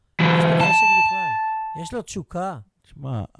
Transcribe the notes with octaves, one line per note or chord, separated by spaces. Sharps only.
E3 F#3
A5